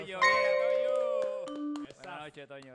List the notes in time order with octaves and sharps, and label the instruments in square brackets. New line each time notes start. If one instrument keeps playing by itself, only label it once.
[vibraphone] C5 D5 [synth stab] C6 A#6 C#7
[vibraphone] D4